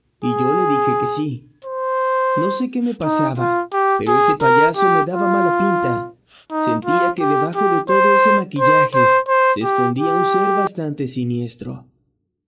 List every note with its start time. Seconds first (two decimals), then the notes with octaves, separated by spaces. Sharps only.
0.24 G#4
1.65 C5
3.03 D#4
3.38 F4
3.73 G4
4.07 G#4
4.42 A#4
4.77 G4
5.12 F4
6.51 D#4
6.85 F4
7.20 G4
7.55 G4
7.89 C5
8.59 C5
8.94 C5
9.28 C5
9.63 G4
9.98 G4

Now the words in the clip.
y yo le dije que sí. No sé qué me pasaba, pero ese payaso me daba mala pinta. Sentía que debajo de todo ese maquillaje se escondía un ser bastante siniestro.